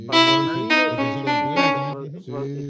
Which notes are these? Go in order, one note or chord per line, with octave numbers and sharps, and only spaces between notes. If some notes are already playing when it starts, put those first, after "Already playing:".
E4
D#4
C#4
D4
C#4